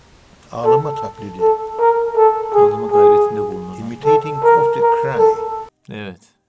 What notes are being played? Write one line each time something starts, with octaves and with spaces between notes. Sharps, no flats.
A4
A4
A#4
A4
G#4
G#4
A4
A#4
A#4
A4